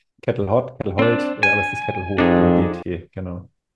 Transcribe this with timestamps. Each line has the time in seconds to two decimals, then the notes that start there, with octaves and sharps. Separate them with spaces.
0.99 C4 D4
1.43 G#5
2.18 F2 D4 D#4 G#4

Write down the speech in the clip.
Kettelhot, Kettelholt, aber es ist Kettelhut, ODT, genau.